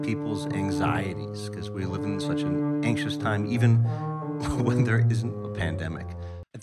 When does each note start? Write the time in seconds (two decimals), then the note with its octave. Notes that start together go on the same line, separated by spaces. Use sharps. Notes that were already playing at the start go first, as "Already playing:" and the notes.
Already playing: D3
0.53 D3
0.87 G#2
1.87 D3
3.21 G#2
3.54 A#2
3.88 D#3
4.22 D3
4.55 B2
4.89 A#2
5.23 G#2
5.56 F#2
5.90 F2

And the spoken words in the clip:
people's anxieties because we live in such an anxious time, even when there isn't a pandemic. At